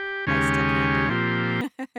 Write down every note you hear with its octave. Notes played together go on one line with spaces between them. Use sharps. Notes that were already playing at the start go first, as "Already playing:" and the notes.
Already playing: G4
D#2 C#3 G#3 C#4 G4
A#2 F3 C4 G4